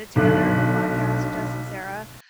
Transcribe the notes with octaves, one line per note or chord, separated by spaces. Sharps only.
B1 D3 F#6